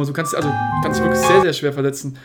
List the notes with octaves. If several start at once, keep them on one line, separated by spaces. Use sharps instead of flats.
D6
A2 B3 G5 G#5
D#2 D#3 B3 C6
E2 B2 A3 F#4 G4 C5
F#1 F2 G#5 C#6 D6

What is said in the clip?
Also kannst also kannst dich wirklich sehr, sehr schwer verletzen.